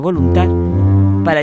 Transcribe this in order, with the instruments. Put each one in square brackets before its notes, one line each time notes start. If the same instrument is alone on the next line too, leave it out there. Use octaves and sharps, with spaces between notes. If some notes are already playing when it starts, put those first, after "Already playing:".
[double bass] F2
G2